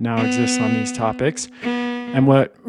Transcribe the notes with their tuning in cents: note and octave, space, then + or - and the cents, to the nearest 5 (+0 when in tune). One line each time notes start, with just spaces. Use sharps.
B3 +20
B3 -30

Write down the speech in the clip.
now exists on these topics. And what